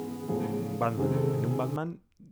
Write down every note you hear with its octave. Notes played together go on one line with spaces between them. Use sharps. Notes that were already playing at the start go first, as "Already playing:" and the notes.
Already playing: G#2 E3 B3 G#4
E2 C#3 F3 A3 G#4
C3 D#3 G#3 C4 G#4
A4
G#4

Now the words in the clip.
mm, Batman, en un Batman